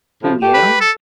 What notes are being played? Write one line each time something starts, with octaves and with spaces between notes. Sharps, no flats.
A2 C3 F3
A3 G4
B4
A4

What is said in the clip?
pudieron,